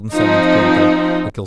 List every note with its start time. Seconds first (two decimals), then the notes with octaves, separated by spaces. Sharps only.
0.14 F3 C4 D#4